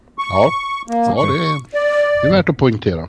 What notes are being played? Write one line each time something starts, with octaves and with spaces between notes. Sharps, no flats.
C#6
A#3
C#6
D5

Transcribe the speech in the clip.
Ja, ja det, är, det är värt att poängtera.